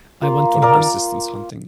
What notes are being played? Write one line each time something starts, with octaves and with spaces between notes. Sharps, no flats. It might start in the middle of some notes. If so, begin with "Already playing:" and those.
A#3 F4
A#4 D5